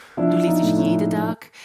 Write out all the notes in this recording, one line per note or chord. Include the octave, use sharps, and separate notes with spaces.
F3 D4 E4
D#4 F4
A2
C#4 D#4